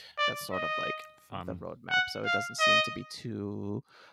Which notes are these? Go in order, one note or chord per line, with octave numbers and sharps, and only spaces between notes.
D5
D#5
F#5
F5
D#5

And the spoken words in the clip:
that's sort of like Fun. the roadmap. So it doesn't seem to be too